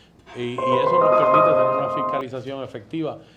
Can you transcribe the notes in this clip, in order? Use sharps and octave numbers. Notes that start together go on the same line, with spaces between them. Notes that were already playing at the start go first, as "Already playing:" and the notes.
C5 C6
B4 B5
C5 C6
D#5 D#6
D#5 D#6
C5 C6
D#5 D#6